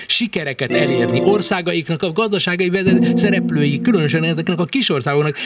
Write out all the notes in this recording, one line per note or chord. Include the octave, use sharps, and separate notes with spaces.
B2 F3 E4 F4 D5
F3 A#3 B3